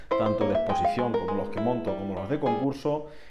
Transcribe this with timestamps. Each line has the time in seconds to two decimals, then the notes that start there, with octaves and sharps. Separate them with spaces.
0.11 E4 C5
0.26 C5
0.41 A#3 C#5
0.55 E5
0.69 G#3 G5
0.85 F5
0.99 G#3
1.14 A#4
1.28 G#3
1.57 E4
1.87 G3
2.17 G3
2.46 G3 G#4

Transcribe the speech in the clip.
tanto de exposición como los que monto como los de concurso,